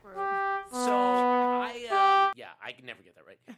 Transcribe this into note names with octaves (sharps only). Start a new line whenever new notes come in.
G4
B3
G4